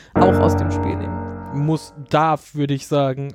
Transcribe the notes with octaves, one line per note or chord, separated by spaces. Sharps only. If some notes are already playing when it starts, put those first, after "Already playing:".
F#1 A#3 D4